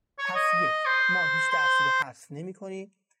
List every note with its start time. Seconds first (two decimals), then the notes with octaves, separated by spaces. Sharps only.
0.19 C#5
0.35 D#5
0.85 C5
1.52 C5